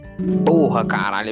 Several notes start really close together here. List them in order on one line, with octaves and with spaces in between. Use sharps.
F#3 D#4 F#4 G#3 D#3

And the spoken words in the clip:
Porra, caralho.